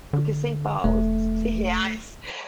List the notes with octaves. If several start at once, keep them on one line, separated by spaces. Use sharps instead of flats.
D3
E1 A3